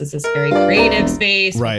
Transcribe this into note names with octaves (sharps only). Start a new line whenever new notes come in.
A#4
G2 F4 D5
C2 D5 A#5
E1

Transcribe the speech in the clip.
as this very creative space, Right.